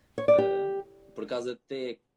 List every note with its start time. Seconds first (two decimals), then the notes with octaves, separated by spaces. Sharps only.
0.18 C#5
0.28 D5
0.38 G4